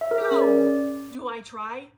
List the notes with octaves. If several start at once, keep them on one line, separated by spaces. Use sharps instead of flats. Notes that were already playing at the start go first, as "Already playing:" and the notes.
E5
A#4
G#4
C#4
D5